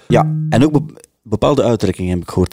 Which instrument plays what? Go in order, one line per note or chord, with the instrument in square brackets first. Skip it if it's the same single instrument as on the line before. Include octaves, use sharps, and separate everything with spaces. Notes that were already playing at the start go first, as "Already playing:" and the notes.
[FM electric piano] D#3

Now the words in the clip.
Ja, en ook be- bepaalde uitdrukkingen heb ik gehoord.